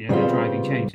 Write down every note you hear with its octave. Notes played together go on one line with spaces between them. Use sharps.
C#3 G3 B3 C4 F4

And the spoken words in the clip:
yeah, the driving change.